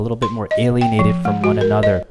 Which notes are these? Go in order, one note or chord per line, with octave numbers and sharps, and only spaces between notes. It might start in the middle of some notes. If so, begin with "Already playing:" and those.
C6
D#5
G5
F3
G#3
F#4
A#4
D#5